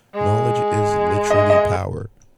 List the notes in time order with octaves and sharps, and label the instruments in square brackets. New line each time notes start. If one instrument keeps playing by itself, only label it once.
[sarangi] G#3
[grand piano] D#5
D#5